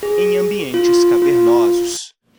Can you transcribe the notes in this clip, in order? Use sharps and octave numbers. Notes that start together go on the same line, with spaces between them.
G#4
F4
F4